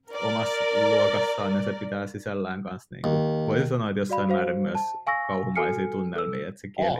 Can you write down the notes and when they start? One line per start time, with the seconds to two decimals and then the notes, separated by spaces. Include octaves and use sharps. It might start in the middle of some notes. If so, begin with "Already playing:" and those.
0.11 A#4 D5
3.04 D#2
4.09 F#4 D5 F5 B5
4.29 F#4 C5 F5
4.75 A5
5.07 F5 G#5 C#6 E6 A#6
5.56 F#4 A4 G#5 F6 C7 C#7
6.16 A4 E6